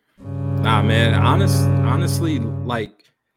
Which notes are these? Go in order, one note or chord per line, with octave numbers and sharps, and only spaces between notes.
G2 C#3